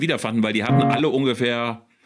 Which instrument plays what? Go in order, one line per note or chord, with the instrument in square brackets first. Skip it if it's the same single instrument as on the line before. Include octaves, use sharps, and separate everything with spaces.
[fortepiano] A#2 [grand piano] C#3